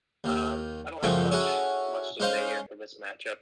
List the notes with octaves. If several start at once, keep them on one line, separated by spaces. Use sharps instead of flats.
D#2 D#3
C#2 F#2 F3 G#3 A3 C4
C#4 E4 F#4 G#4 A4 C#5
G#3 C#4 D#4 C5 F5